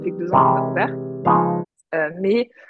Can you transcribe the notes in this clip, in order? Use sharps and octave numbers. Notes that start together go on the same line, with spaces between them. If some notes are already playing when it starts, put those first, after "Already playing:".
Already playing: D#3 G3 B3
C3 E3 G#3 C#4
C#3 F3 G#3 B3 D#4 F5